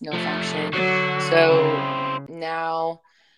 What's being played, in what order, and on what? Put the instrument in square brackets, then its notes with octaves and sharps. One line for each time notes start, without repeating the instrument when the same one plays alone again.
[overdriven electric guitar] F3 A3
[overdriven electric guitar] D3 [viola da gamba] F#3 [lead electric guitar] F#4
[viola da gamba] C#3 [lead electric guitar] C4 E4